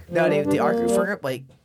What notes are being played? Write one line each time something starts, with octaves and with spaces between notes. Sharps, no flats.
F3
G3 D4
G2
D4
G3 A#3
F2
G3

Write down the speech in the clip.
No, dude, the our friend group, like,